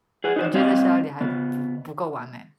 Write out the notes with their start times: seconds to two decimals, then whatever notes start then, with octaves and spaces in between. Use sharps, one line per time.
0.24 G#4 B4 F#5
0.36 D#4 F#4 B4 C5
0.54 G3 C4 C#5 D#5 F5
1.21 C#3 B3